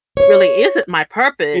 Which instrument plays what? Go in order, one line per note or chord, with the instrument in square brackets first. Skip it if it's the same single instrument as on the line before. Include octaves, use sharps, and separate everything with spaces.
[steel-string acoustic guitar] C#5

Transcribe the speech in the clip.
really isn't my purpose.